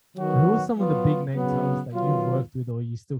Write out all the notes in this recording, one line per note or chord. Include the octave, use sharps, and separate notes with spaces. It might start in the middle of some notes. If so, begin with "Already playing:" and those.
D#3 F#3 B3 F#4
F#3 B3 F4
C#3 F#3 B3
D#3 F#3 B3 F4